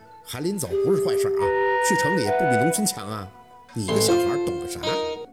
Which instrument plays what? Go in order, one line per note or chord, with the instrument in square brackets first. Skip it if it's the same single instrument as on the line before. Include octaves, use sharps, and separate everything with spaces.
[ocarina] G4 [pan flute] G#4
[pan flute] B4 [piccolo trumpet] A#5
[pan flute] B4 [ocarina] E5 [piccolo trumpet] F#5
[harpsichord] A1 C6
[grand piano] F4 [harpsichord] C5
[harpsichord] D#4 A#4